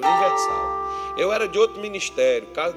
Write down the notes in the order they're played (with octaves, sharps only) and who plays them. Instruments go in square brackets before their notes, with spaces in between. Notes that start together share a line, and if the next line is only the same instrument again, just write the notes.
[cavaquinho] G4 A4 A#5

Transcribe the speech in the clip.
Universal. Eu era de outro ministério, Casa